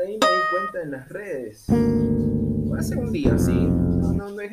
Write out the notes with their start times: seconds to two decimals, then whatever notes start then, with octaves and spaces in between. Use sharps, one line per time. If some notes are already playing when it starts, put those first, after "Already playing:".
0.22 D#5
1.69 G#1 D2 A#3
3.25 F1 B1 F2